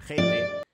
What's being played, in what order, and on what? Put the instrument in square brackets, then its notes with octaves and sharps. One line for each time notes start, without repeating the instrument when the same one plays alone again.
[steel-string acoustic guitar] D5